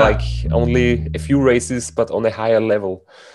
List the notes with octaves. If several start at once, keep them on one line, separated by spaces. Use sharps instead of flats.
A#1
D#2